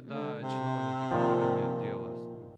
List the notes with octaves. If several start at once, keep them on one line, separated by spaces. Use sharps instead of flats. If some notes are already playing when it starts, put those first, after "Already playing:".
D3
C3
A#2 D#3 F3